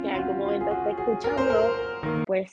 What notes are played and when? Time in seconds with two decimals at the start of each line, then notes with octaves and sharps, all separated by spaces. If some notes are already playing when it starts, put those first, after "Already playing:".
Already playing: C4 C#4 F4
0.15 F4
0.19 F#4
0.46 F4
0.60 G#4
0.71 F#4
0.98 G#4
1.24 A#4
1.37 C5
1.50 A#4
2.03 D#3 A#3